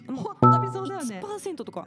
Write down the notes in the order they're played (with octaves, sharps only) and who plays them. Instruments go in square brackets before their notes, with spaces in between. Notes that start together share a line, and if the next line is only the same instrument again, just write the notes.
[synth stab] B2 [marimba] A5 E6